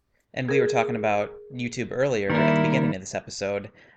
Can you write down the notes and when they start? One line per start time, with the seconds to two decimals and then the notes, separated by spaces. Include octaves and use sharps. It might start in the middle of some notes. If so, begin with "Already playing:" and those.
0.49 G#4 A#4
2.30 D#3 G3 A#3 E4 A#4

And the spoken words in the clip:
And we were talking about YouTube earlier at the beginning of this episode.